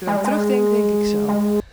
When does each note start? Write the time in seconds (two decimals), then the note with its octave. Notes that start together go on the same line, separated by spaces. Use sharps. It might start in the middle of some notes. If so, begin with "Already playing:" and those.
0.07 G#3
0.16 G3
0.24 G#3
1.28 G#3